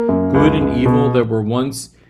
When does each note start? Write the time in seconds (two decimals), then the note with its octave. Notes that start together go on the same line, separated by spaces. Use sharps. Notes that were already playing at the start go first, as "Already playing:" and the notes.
Already playing: A#3
0.09 F#2
0.34 C#2
0.61 C#2
0.85 B2